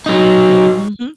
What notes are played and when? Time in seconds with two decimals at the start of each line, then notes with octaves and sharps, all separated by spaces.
0.06 F#3 D#4